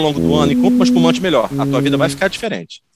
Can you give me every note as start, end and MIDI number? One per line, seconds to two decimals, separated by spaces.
0.16 0.51 40
0.51 1.15 59
1.50 2.13 49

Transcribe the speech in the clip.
ao longo do ano e compra uma espumante melhor. A tua vida vai ficar diferente.